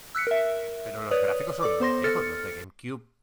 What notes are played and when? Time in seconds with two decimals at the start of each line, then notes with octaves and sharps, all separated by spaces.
0.15 E6 F#6 B6 C#7
0.27 A#4 E5
1.11 B4 C#5 D5 D#6
1.63 A4 D5 D6
1.80 B3 C5 C6 A#6
2.04 A4 F6 A6 C#7